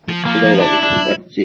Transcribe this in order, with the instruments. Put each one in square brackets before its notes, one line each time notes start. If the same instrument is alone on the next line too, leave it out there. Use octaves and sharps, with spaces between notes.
[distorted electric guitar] F3
[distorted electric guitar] F3 [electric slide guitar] A#3
[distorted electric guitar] F3
[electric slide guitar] D4 [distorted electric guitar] E4
[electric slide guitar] D4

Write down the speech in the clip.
Hein. C'est dans l'évangile. Hein.